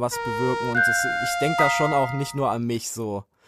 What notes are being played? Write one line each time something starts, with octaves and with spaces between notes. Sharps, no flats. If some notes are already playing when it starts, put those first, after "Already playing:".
A#4
F5 F#6 G6
A#5 D#6 B6